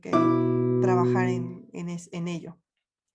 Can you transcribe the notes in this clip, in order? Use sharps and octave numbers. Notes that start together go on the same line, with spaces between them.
B2 E4 D6